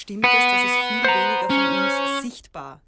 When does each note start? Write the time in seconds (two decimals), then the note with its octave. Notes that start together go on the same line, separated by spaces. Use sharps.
0.24 B3 B4 F#5
1.05 C5 A#5
1.50 C#4